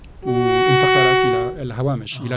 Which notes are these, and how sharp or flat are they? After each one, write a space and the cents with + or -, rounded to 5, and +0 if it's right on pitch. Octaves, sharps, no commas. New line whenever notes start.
F#4 +20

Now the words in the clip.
وانتقلت إلى الهوامش آه.